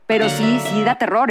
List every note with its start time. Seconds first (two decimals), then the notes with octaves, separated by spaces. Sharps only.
0.12 F5
0.21 D3 F#3 A#3 F#5
0.43 E5
0.65 E5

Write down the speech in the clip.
Pero sí, sí da terror.